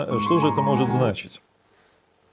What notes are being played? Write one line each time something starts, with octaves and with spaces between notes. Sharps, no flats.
G#2 C#6
G#2 C6
G#5
G#2 A#5
G#2 A#5
G#5
C3 F#5
D#3 G#5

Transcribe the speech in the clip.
что же это может значить?